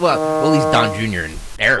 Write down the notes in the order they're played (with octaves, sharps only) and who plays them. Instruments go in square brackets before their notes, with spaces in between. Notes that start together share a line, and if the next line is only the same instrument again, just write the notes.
[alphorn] D#3